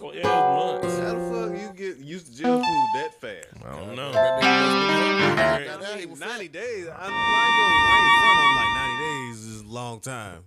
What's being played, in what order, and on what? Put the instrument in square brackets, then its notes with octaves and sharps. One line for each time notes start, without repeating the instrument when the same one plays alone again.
[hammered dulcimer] F#3 G4 [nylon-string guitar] G#4 B4
[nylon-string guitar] F3
[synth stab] B3
A5
[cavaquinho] C5 E5 A5
[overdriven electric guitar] G3 [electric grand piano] C4 [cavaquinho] F#5 G#5 A5
[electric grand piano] D#4
G#2 D3 F4
[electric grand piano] D#2 A#6 [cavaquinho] E4 F4 A#4
[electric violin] A#5 D6